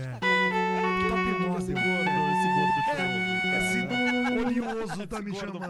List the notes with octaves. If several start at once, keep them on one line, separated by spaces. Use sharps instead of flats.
F#3 B4
A4
F#4
F#4
F#5
A5
F#3 F#5
F#3
B3 F#5